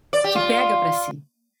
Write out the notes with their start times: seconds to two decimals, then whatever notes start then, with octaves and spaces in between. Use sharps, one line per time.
0.13 D5
0.24 G4
0.35 F4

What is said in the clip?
que pega para si.